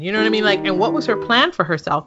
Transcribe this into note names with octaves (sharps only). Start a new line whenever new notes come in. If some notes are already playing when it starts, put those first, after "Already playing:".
G3 E4
F#4
D#3
D#4
D#3
E4
G4 B4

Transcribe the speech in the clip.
You know what I mean? Like, and what was her plan for herself?